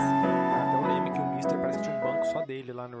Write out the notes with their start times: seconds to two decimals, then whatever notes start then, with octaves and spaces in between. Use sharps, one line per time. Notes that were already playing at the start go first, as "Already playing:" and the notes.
Already playing: C#3 F#3 B3 E4 A5
0.23 F#3 B3 E4 B4
0.52 C#3
0.82 F#3 B3 E4 B4
1.12 C#3 F#5
1.42 F#3 B3 E4 B4 E5 F#5
1.73 G#3
2.02 B3 E4